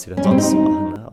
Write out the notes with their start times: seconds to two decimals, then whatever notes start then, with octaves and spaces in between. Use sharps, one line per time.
0.17 C#4
0.24 G3
0.31 C4
0.38 D#4